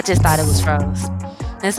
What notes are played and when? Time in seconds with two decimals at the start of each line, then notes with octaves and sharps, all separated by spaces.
0.13 G#1
0.47 F#2